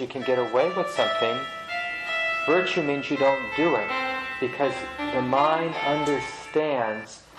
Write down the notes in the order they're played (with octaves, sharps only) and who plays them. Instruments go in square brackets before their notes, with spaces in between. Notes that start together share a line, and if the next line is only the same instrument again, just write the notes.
[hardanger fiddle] E5 [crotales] A6 D7 F7
[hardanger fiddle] D5 [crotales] A6 D7 F7
[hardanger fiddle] E5 [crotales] A6 D7 F7
[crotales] A6 D7 F7
[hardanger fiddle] F5 [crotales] F6 B6 E7
[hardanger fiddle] E5 [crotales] F6 B6 E7
[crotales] F6 B6 E7
F6 B6 E7
[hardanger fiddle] C5 [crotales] E6 B6 E7
[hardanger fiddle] A4 [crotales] E6 B6 E7
[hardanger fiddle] C4 [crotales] E6 B6 E7
[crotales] E6 B6 E7
[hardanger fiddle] C4 [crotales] G#6 D7 F7
[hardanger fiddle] D4 [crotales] G#6 D7 F7
[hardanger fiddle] F4 [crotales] G#6 D7 F7
[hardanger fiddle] A4 [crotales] G#6 D7 F7
[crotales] A6 D7 F7
A6 D7 F7
A6 D7 F7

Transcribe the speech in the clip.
you can get away with something, virtue means you don't do it because the mind understands